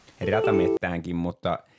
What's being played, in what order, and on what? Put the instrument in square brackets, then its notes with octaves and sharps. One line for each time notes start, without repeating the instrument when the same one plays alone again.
[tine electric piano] A4
A4
G4
E4